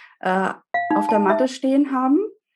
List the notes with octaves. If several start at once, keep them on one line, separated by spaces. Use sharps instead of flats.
F5
D#4
A5
E5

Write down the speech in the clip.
äh, auf der Matte stehen haben.